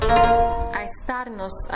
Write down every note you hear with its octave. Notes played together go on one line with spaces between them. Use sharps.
A3
A#3
F4
A#3